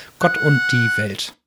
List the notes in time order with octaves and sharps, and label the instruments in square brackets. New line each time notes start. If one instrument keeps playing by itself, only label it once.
[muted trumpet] F#5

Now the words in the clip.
Gott und die Welt.